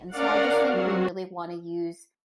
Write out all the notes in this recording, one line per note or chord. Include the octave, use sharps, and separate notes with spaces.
C#4 D4 A#4 D5 F5 F#5
F#3 C4 F#4